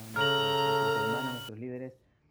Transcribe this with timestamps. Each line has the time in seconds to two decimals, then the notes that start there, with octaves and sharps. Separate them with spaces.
0.16 C#3 A4 A#5 F6 F#7